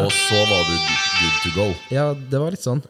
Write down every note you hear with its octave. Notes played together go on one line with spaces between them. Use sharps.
G4
A4
G4
A4